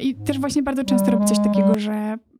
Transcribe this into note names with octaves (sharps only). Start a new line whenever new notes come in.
G#2
G3
G#3
G3